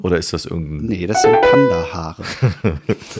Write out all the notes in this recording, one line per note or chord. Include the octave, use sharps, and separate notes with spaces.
F#5
A4
G5
B4